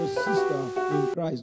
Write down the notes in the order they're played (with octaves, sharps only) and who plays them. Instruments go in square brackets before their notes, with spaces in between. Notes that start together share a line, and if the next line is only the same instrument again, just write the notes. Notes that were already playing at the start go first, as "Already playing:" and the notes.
Already playing: [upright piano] G4
B4
G4
F#4
F#4
G4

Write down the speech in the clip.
a sister in Christ,